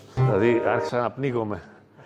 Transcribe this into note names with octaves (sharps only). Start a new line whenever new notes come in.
G2 C3 G3 D#4 A#4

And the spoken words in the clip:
δηλαδή άρχισα να πνίγομαι.